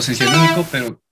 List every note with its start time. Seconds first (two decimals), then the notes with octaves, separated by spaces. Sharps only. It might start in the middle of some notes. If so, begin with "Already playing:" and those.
0.21 G4
0.27 F#5
0.34 E4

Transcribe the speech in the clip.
sé si el único, pero